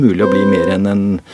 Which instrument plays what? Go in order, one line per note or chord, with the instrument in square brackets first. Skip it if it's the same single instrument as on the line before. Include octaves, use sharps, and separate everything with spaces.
[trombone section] C4 B4 [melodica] C5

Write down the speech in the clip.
mulig å bli mer enn en